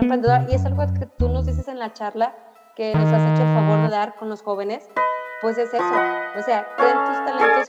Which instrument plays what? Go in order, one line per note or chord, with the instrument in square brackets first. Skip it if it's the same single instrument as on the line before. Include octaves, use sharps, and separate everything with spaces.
[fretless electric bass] B3
C3
F#2
D#2
[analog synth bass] D#3
[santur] B4 D#5
F3 D#6
B4 D#5 F#5
C#4 A4 C#5 F5
G#4 A4 D5 G#5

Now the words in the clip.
emprendedora. Y es algo que tú nos dices en la charla que nos has hecho el favor de dar con los jóvenes, pues es eso. O sea, creen tus talentos